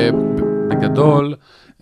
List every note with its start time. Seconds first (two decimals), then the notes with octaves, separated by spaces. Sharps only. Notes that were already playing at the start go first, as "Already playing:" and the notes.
Already playing: C3 D#3
0.13 G#3
0.42 G#3
0.71 C3 D#3
1.00 D3 D#3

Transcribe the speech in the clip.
ב- בגדול, אה,